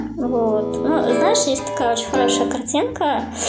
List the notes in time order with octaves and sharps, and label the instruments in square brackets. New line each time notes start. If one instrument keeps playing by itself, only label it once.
[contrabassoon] E2
[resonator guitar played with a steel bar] G3 E4 D5
G3 G#4
[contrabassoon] G2 [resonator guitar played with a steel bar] G#3 C5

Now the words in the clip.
Вот. Ну, знаешь, есть такая очень хорошая картинка.